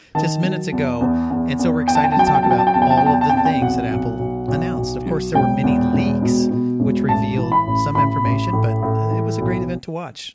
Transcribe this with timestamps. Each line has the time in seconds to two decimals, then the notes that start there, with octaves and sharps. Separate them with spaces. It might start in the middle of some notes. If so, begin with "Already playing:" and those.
0.15 D#3 A5
0.44 F#3
0.72 E2
1.01 E2
1.30 E2
1.59 E2
1.88 E2 G5
1.95 A5
2.04 G5
2.12 A5
2.17 F#3 G5
2.27 A5
2.35 G5
2.43 A5
2.46 F#3 G5
2.58 A5
2.67 G5
2.74 E2 A5
2.82 G5
2.90 A5
2.97 G5
3.04 E2 A5
3.14 G5
3.21 A5
3.29 G5
3.33 C3 A5
3.45 G5
3.61 B1 F#5
3.91 B1
4.19 B1
4.48 B1
4.77 B1
5.06 F#3
5.35 E1 G5
5.63 E2
5.93 E1
6.22 B2
6.50 B2
6.80 E1
7.09 A1 A5
7.37 E3
7.52 B5
7.67 A1
7.95 A1 B5
8.24 A1
8.53 A2
8.83 A2
9.11 E3
9.40 B1